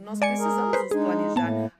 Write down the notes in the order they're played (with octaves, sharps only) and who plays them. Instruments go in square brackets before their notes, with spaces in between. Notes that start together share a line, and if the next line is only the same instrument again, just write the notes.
[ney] G#3
[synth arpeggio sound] D5 G#5 C#7
[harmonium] G#4 A#4
[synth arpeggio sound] B4 C5
[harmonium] G#3 D#4 [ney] D4 [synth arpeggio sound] G#4
[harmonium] A2 [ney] A#3 [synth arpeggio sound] B3 A5